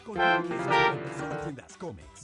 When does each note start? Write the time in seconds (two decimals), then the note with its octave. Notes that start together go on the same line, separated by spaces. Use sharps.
0.16 F3 F4 A4 C5 E5 G5
0.33 E3
0.51 C3
0.59 C#3
0.68 D3 A#3 D4 G4 A#4
1.19 D#3
1.31 D3